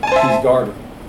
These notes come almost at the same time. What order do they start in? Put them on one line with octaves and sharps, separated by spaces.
G#5 A5 C5 E5